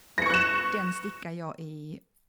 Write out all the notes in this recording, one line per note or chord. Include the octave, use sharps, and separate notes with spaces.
C#6 F#6 A#6 C#7 E7